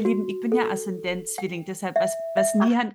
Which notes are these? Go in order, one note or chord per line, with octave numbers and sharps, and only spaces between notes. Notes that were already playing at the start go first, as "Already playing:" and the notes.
F#4
A4
G5
E5
E5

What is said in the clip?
Lieben, ich bin ja Aszendent Zwilling. Deshalb, was, was Nihan